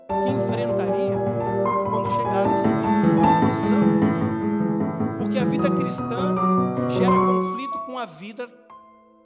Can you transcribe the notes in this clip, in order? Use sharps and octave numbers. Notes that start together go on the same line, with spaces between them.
G3 A5
A#2
A#2
G3
G3 G#5
A#2
G#5
A#2
A5
G3
G3 C6
A#2 B5
A#2 B5
G3 G#5
A2 A5
A2
G#3 A5
E3
G#5
A2 A5
A2
G#3
E3
A2
A2
G#3
E3
A2
A2
G#3
E3
F#3 D#6
B2
B2 D#6
F#3 D#6
F#3 D6
B2
B2
F#3
C6
F#3 C#6